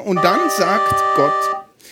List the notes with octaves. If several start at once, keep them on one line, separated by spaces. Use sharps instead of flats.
G4 D5 D#5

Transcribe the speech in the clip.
Und dann sagt Gott,